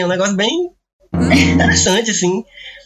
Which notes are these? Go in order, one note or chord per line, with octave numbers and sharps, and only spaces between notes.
F2 D#3